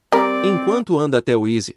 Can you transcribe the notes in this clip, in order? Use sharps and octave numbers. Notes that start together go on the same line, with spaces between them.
G3 C4 A#4 D5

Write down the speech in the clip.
Enquanto anda até o